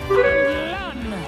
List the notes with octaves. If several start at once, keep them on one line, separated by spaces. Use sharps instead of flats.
G4
B4
C#5